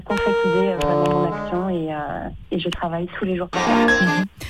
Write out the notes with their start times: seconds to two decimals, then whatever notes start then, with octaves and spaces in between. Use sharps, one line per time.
0.10 A#4
0.76 D3
1.31 G#3
3.53 F2 G#2 B3
3.67 G2 A#3 F4
3.88 C4 G#6
4.06 G#3 D4